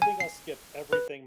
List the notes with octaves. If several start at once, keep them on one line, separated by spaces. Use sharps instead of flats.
G#5
C7
B4